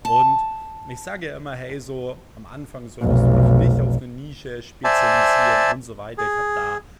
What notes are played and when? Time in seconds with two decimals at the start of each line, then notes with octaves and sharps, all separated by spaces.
0.05 A5
3.01 F1 B1
4.84 C5 D5 E5 G#5 A5
6.18 G#4